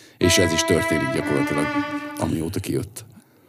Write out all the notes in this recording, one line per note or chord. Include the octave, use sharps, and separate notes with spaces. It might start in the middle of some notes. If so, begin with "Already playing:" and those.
E4
E4
D4